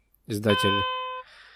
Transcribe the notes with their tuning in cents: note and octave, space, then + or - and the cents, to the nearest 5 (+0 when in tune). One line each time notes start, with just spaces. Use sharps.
C5 -40